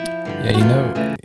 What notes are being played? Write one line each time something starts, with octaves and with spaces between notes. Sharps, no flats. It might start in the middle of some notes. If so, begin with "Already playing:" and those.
Already playing: F3 E4
G2 D3 F3
F#4
F#2 C#3 E3 A3 F4
C#3 E3 A3